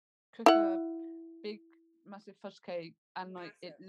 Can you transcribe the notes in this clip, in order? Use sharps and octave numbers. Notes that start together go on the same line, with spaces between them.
E4 F#5